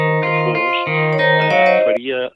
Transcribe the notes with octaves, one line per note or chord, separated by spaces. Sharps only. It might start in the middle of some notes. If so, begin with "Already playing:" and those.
Already playing: D#3 C5 D#5
F4
F4
D#3
C#5
D#4 C5 D#5
D#5
F#3 C#5 F5
C5 D#5